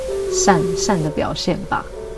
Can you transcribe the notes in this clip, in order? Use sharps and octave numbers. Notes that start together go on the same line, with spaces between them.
G4
F#4
A2 F#3 A#3 G4